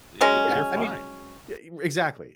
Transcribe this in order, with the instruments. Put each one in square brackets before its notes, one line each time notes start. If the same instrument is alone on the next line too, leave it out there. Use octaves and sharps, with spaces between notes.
[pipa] F#3 G#3 C#4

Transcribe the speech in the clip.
it- Yeah, you're I mean, fine. Yeah, exactly.